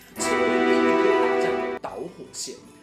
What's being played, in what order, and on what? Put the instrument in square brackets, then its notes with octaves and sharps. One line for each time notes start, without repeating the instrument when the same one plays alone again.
[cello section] B3 E4 F#4 G4 B4